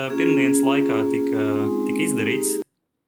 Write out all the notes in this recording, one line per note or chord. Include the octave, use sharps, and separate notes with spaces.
A#3 C#4 F4 G#4
A#3 C#4 F4
G#3 C4 D#4
A#3 D#4 G4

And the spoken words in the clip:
pirmdienas laikā tika, tika izdarīts.